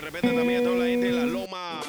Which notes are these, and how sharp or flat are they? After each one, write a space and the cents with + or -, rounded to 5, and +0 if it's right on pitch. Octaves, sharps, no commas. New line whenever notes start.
B3 -25